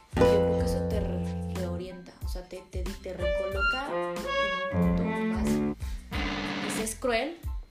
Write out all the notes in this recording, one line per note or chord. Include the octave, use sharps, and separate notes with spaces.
F2 B4
D5
F6
F3
C#5
F2
A3
D2
C2 D3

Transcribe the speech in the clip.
Y yo creo que eso te reorienta, o sea, te, te, te recoloca en un punto como más, pues es cruel,